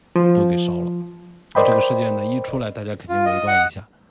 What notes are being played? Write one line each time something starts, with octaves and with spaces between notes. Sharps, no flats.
F3
A#4 C5 D5 D#5 G5 B5
F4
D#5
F#5